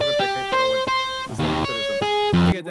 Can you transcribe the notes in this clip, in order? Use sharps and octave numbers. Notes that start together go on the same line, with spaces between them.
D5
G4
C5
C5
D#2
C#5
G#4
F2